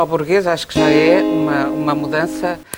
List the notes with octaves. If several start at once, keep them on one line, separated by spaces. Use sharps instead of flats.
C4 D#4 G#4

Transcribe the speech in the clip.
ao burguês, acho que já é uma, uma mudança.